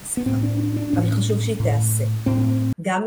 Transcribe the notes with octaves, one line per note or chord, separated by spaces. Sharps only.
B3
A2 C4
D4
D4
D4
A2 C#4
A2
A2 C4